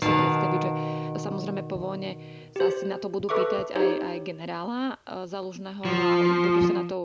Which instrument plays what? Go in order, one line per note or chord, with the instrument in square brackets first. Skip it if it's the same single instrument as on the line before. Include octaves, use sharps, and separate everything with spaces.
[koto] B2 D#3 F5 F#5 A5
[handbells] G4 C5
A4 B4 E5 C#6 D6
D#4 G4 C5 C#5
[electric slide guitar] F3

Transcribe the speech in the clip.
si predstaviť, že samozrejme po vojne sa asi na to budú pýtať aj, aj generála e, Zalužného, ale budú sa na to